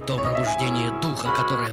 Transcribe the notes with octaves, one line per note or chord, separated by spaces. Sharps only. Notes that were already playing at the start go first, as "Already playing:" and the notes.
Already playing: E3 B3 D#4
C#5
D#5
E5
G#5
G#2 D#3 F#3 C#4 E4
G#2 D#3 G#3 C#4 F#4 B5